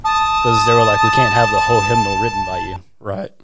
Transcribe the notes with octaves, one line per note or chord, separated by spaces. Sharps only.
A5 D#6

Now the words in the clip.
because they were like, we can't have the whole hymnal written by you, right.